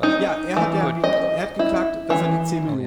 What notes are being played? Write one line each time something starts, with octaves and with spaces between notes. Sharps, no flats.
D#4
E3
D#5
E4
E3